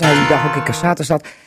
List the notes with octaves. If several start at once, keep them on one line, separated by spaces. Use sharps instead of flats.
D#3 F4 A4 B4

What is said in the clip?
Hij die dag ook in Cassaten zat.